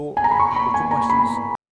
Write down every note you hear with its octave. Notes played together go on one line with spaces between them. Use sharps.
G#5
A#5
B5
C#6
B5
G#5
A#5
B5